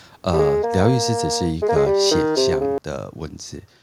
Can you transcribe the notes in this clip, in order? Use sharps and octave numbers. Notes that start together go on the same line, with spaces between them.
G3
G#3
A#3
G#3
A#3
G#3
G3
D#3
C3
C#3